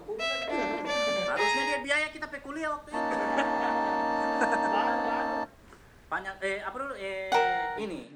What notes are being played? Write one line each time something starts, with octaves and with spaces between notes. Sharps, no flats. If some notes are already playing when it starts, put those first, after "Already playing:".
E5
D4
D5
G#4 A#5
A#3 C#4 D#4 A5
A#4 F#5 G5 A#5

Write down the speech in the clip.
kuru lagi di sana. harusnya dia biaya kita pe kuliah waktu itu. baru baru. Panjang eh apa dulu eh ini